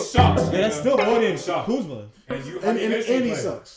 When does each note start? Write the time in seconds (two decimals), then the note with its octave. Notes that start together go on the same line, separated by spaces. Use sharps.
0.18 F#2 D3 F#3 G3 F4
0.36 E3 G3 B3 C4 D#4
0.98 G#4 C5 D5 F#5 D#6 F6
2.30 B3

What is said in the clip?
Sucks, yo, that's still more than Kuzma. And you, and, and, and he sucks.